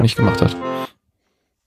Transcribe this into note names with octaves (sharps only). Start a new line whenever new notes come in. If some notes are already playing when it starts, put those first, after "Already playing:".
F2 A#4
C3 F3 A3 C4